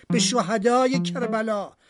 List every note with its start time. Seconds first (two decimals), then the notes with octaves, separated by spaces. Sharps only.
0.10 F3
0.18 G3
0.94 F3
1.23 A3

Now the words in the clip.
به شهدای کربلا